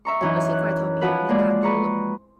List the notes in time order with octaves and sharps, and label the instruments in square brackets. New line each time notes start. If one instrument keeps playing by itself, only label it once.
[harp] E5 A#5 C#6
F#2 E3 D#4
F#6
F3 F#4 B4 B5 F#6
G#3 A#3 D5
B4 A#5 C#6